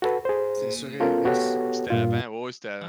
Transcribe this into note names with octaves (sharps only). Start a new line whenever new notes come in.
F#4 A4 B4
G#4 C5
B3 C#4 F4 A4 A#4
B3 F#4 G4 A4 C#5
G2 A#2 F4